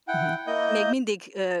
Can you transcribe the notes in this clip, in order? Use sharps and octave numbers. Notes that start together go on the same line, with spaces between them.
E4 F#5 G5
A#3 E4 D#5 G6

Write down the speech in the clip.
Uh-huh még mindig